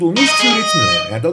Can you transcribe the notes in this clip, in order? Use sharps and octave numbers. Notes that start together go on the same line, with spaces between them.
D#4
D#5
G#4
D#5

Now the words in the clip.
dolanıyor hiçbir şey üretmiyor yani. Yani daha